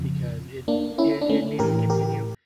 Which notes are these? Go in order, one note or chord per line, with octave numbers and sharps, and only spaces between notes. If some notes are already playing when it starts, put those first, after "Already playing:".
Already playing: F2 C#3 F3
A#3 D4
C#4 E4
D4
A3 C#4
A2 E3 G4 A#4
G4 A#4